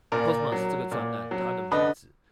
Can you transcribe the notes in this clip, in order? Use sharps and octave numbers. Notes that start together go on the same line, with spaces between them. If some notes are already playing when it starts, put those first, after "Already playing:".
A#2 A#4 D5
F#3
A#2
F#3
D3 B4 D#5